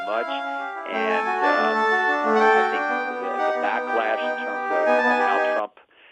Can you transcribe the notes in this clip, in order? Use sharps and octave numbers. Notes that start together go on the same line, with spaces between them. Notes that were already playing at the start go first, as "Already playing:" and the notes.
Already playing: F5
E4
C#4
C#4
G4
E4
A3 G5
A4 G#5
F#4 G#5
D4 A5
A3
A4
F#4
D4
A3
F#5
A4 G5
F#4
D4
B3
B3
G4
D#4 F#5
B3
G5
B3
G4 G5
D#4
B3
B3
G4
D#4
B3 G#5
A5
B3
G#5
G4
D#4